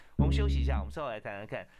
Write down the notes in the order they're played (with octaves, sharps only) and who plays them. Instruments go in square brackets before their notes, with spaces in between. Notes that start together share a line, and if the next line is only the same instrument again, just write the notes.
[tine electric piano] C#2